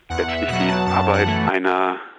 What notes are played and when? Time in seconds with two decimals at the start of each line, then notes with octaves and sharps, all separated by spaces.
0.10 E2 F#5
0.28 E5
0.48 B2 F#3 F#5
0.68 A5
0.86 F#2 A5
1.13 F#5
1.25 E3 A3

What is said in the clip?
letztlich die Arbeit einer